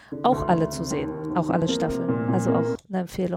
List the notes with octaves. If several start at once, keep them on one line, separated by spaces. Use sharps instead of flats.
D3
D2
D2
C3
D#2
D#3
D#2
F3
A#3
C3
A#2
A#2
A#3